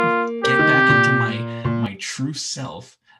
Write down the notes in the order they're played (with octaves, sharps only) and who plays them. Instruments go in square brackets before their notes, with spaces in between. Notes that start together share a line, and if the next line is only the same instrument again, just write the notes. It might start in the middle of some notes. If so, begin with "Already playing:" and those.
Already playing: [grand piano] A#3 [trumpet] F4
[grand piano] A#3 [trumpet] G4
[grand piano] D#3
C3
A#2
A#2